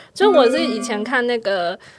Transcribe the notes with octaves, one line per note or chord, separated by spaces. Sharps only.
C4
C5
C5
B3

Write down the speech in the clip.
就我是以前看那个。